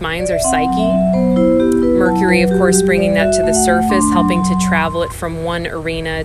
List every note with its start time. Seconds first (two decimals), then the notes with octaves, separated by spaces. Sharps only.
0.19 D5
0.32 E5
0.44 C4 F#5
0.68 F#3
0.79 E5
0.90 F#3
1.13 B3 C5
1.36 E4 C5
1.60 B3 G4
1.82 E4 B4
2.05 F#3 A5
2.29 F#3 B4
2.51 F#4 G4
2.74 G3 G4
2.97 G3 D5
3.20 F#4 E5
3.43 A3
3.55 F#5
3.66 A3
3.89 D4 C6
4.12 F#3
4.35 F#3